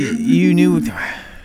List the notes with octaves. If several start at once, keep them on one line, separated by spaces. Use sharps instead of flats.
A#3
C4
D4
D4
A#3